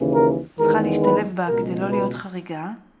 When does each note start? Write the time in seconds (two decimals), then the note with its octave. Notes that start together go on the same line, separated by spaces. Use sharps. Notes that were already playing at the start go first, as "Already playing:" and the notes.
Already playing: D#2 C#3 E3
0.14 A#4
0.59 E2 D#3 G#3 B3 A#4
1.03 B4
1.48 C#2 B2 G#3 A#4
1.91 B4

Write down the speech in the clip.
צריכה להשתלב בה כדי לא להיות חריגה,